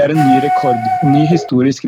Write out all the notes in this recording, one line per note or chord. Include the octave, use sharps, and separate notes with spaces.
F#5
F5
G#4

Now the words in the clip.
er en ny rekord. En ny historisk